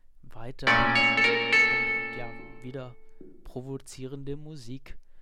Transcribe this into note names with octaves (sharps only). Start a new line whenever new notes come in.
A#2 A3 C#4 D5
C#5
A4
A#4
A4